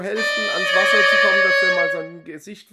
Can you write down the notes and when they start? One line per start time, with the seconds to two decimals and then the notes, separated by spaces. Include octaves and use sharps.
0.16 D5 D#5
0.66 C#5